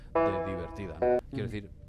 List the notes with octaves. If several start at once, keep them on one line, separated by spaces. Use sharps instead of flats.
E3
B2